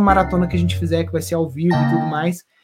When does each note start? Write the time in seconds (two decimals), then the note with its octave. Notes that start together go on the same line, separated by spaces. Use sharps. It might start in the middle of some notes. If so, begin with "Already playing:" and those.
0.08 C#2 C3 D4 C7
0.53 F#2
1.70 C#3 A#3 D#5 G5 A5 A#6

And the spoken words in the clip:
maratona que a gente fizer, que vai ser ao vivo e tudo mais,